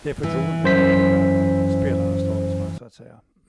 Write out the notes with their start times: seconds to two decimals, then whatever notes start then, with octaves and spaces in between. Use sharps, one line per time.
0.23 E3
0.64 F#2 C5 B6